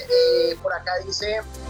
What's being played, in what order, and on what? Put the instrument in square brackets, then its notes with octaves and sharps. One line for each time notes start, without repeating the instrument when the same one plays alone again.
[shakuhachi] B4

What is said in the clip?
Eh, por acá dice